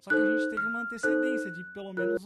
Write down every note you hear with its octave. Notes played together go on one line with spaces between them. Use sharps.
D#4 A4 C5 F#6
F6
D#4 A4 C5 F#6
F4 A#4 C#5 F#6